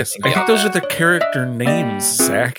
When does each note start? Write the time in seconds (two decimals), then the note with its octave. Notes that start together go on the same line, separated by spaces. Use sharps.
0.23 D#3 C6
0.35 F#4 A#5 D6 C7
0.83 D4 C#5
1.21 D#5 E5 E6
1.66 G3 A#3 D5 D#5
2.19 E3 C4 F4 G#4